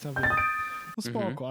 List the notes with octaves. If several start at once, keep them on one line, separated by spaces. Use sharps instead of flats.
G6
A6
D#6
D7